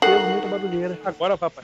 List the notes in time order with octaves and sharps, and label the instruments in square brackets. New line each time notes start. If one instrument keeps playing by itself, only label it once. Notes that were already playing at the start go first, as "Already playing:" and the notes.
[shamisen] D#3 F#4 [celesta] A4 C7 F#7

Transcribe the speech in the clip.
peso, muita barulheira. Agora, papai.